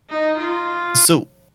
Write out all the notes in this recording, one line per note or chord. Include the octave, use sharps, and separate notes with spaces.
D#4
F4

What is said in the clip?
so,